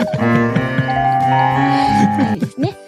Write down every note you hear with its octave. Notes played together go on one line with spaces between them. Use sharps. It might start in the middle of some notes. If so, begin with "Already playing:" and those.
Already playing: D#5
A#2
C3
G5
F5
G5
C3 G5
A#5
G#5
C#3
G5
G#5
G#5
G#2 G#5